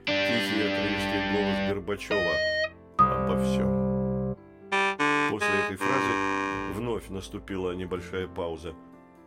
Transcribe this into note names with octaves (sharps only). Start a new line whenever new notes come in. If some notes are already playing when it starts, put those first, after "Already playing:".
G3 D4
D#5
C2 D#6
G3
D3
G#3
G2